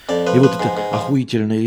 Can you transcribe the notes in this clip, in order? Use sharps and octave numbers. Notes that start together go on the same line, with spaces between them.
F2 D5
F3 B4
F3 B4
G#2
G#2
F3